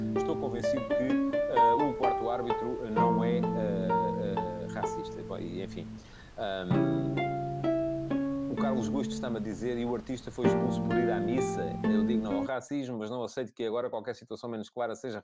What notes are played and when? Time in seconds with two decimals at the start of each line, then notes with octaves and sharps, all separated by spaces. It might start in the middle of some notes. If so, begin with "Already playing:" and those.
Already playing: A2 G3
0.16 G4 G5
0.64 D5
0.77 C#5
0.90 D4 D5
1.10 C#4 C#5
1.33 D4 D5
1.56 A#4 A#5
1.79 A4 A5
2.03 G4 G5
2.50 A4 A5
2.96 A2 F3 A#3 A#4 A#5
3.43 A4 A5
3.89 A#4 A#5
4.37 A4 A5
4.83 A4 A5
6.71 C#3 G3 C#4 E4
7.17 F4 F5
7.64 E4 E5
8.11 C#4 C#5
8.57 A3 A4
10.44 A2 F3 A#3 D4 G4
10.91 F4
11.38 G4
11.84 A3 A4
12.30 C#4 C#5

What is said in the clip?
estou convencido que o quarto árbitro não é racista, enfim... Um, o Carlos Gusto está-me a dizer, e o artista foi expulso por ir à missa. Eu digo não ao racismo, mas não aceito que agora qualquer situação menos clara seja